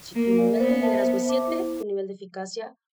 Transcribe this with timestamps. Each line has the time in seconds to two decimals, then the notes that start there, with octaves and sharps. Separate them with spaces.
0.15 A#3 A#4
0.38 D5 F5 G#5
0.59 B3 C5
0.81 E5 A5
1.04 C5
1.25 E5 A5 D6
1.47 E4